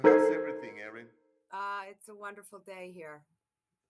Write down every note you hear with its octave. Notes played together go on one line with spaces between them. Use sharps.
D#4 A4 A#4 C5 G#6 C7